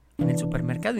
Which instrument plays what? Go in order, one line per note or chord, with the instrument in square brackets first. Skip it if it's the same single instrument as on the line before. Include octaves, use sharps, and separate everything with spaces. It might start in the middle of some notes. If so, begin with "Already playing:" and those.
[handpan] E3 D4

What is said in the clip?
en el supermercado.